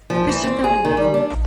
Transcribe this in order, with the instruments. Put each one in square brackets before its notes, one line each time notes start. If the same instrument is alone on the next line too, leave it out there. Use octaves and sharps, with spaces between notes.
[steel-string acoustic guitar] F3
E3
C4
G#4
D#3
G3
D4